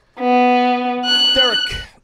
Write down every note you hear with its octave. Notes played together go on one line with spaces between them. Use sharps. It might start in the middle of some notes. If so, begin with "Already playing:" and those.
B3
F#6